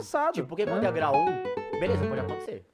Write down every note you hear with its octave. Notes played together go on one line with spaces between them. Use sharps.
C#5
A#2
A2
G#5
F#4
B4
A4
A4
F#2
A3
F#2
F#4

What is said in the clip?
cansado, Tipo, porque quando né? é grau 1, Beleza, pode acontecer.